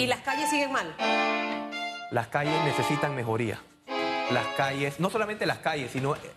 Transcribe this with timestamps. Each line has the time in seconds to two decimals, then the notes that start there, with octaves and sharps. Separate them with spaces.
0.27 A5
0.99 A3 D4 F4 G5
1.72 F5
2.44 D4 F4 G#4 E5
2.81 D5
3.89 C4 E4 G#4
4.25 C#5